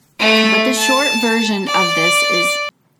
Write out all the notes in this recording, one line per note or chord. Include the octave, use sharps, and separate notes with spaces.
A3
A5
D5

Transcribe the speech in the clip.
But the short version of this is